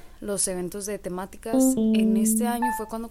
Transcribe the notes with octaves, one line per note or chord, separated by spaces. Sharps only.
C4
A3
A5